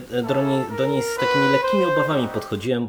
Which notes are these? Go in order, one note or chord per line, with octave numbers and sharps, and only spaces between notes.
A#3 C#4 E4 A4
A#4
C4 D#4 F#4 B4
C5
G3 C4 D#4 F#4 G4